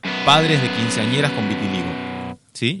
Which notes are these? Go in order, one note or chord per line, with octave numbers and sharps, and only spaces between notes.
F#2 B3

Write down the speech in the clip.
padres de quinceañeras con vitiligo, ¿sí?